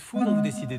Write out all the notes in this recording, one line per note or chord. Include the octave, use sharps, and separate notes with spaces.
G#3
B3
G#3